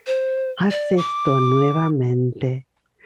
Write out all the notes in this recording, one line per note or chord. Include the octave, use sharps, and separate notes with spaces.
C5
D5
D6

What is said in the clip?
Haz esto nuevamente